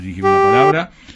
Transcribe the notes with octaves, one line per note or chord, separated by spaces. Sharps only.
G4